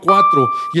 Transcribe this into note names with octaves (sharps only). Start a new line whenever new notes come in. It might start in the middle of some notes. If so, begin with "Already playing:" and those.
D6